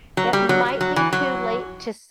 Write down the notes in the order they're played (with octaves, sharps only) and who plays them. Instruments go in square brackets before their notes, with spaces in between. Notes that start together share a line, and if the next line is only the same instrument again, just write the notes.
[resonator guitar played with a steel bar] F#3
G3
F#3
F#3
E3
F#3